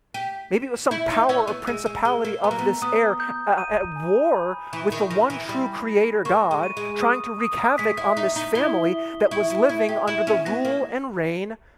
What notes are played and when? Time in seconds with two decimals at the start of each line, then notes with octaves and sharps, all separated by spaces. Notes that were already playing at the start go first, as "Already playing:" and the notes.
0.14 G4 B6
0.52 E7
0.91 E4 G6
1.10 D#4
1.29 C#4 E6
1.47 B3
1.67 G#3 E6
1.86 G#3
2.05 G#3 G7
2.25 A#3
2.43 B3 A#5
2.51 A#3
2.59 B3
2.82 B3 D#6
3.20 G6
3.58 D#7
3.96 G#5
4.35 B5
4.72 E3 E7
4.92 D#3
5.10 D#3 A#6
5.30 E3
5.49 G3 B5
5.87 A#6
6.25 A#3 C#6
6.51 G#3
6.63 D#7
6.77 G#3
7.01 D#6
7.41 D#6
7.78 G#3 B6
7.97 E4
8.17 D#4 B6
8.36 D#4
8.55 E4 G7
8.93 D#6
9.31 E4 C#6
9.50 E4
9.69 E4 G#6
9.89 G4
10.08 E4 E7
10.27 C#4
10.45 B3 A#6
10.65 A#3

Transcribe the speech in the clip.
Maybe it was some power or principality of this air uh, at war with the one true creator God, trying to wreak havoc on this family that was living under the rule and reign